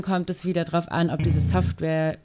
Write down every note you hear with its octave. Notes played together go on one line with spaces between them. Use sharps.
F2 A#2 D3 D#3